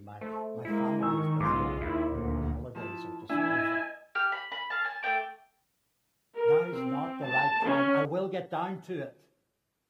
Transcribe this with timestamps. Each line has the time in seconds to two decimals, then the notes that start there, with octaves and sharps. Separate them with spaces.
0.21 A3 C5
0.65 G#3 A#3 E4
1.00 D#3 G#5 C#6 E6
1.40 B1 G#2 C#3 G#3 F4 C6 D6
1.81 D#2 D#3 E4
2.12 D2 A#2
2.75 F3 E4 A5
3.29 E3 D4 E4 G#5
3.49 D#5
4.15 G4 F6
4.32 B5
4.52 B5
4.70 F5 A5
4.84 G#5 A5
5.03 A3 C4 G5 D6
6.36 A#4
6.74 C4
7.23 A5
7.63 C#4